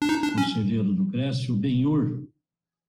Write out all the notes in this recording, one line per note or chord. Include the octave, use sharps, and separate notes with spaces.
D4
D#4
D4
C#4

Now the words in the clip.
conselheiro do Cresce, o Benhur